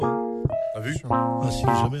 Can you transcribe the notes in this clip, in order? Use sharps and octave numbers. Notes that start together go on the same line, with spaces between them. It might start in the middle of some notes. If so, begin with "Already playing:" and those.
A#3 F4 G#4
D#5 E5
A#2 C4
A#2 G4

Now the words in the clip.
hein. T'as vu? Ah, sinon jamais.